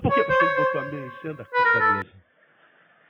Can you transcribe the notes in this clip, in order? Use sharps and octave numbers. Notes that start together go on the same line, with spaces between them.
C#5
C5
C#5
C5
B4
A#4
A4